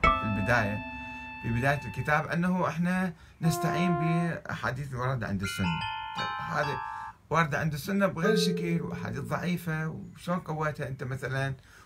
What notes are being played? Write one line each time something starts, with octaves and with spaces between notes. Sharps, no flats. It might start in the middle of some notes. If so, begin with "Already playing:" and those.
B3 C4 E5 A5 D6 C#7
F4
F6 F#6 C7 D7 D#7 F#7
A5 A#5 C6 D#7 F#7
A5 A6 G7
G#5 C6 E6 G6 A6 D7
A5 A#5 D6 G#6
F3 G#4 A4 D#6 G6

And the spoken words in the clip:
في البداية في بداية الكتاب أنه إحنا نستعين بأحاديث الوردة عند السنة. طيب هذا واردة عند السنة بغير شكل وأحاديث ضعيفة وشلون قوتها أنت مثلا